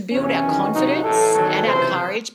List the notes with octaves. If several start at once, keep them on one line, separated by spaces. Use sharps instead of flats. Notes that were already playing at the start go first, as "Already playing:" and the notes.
E2 C3 E3 C#4
E2 D#3 F#3
C2 C3 F#3 D#4
A1 A2 E3 A4
E2 D#3 F#3
C#2 C3 E3 C5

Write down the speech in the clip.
build our confidence and our courage,